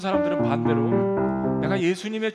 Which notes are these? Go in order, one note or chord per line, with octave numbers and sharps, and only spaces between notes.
D4
A#2
A#2
G3
C2
C3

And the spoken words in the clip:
사람들은 반대로 내가 예수님의